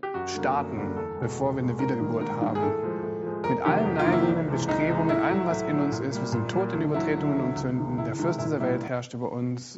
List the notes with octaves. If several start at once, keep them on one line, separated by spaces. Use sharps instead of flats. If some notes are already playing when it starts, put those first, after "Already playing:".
G4
F#2 F#4
D3 G3 A#3
F#2
D3 G3 A#3
E2 A4
B2 G#3
E2
B2 G#3
G#2 A#4
D#3 G3 A#3
G#2 A#4
D#3 G3 A#3
G#4
A2 A4
F3 G#3
A2
F3 G#3
F2 A#4
C3 D#3 F#3 A#3 G4
F2
F4
C3 D#3 F#3 A#3
E4
C2
C3 E3 G#3
C2 D#4
C3 E3 G#3
A2 E4
F#3 A3
A2
F#3 A3
A#2
G3 A#3
A#2
G3 A#3
D2
D3 F#3 A3 E4
D2
D3 F#3 A3
C#2
C3 D#3 G#3
C#2 E4
C3 D#3 G#3
A#2 E4
G3 A#3 E4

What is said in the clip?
starten, bevor wir eine Wiedergeburt haben, mit allen Neigungen, Bestrebungen, allem, was in uns ist. Wir sind tot in Übertretungen und Sünden. Der Fürst dieser Welt herrscht über uns.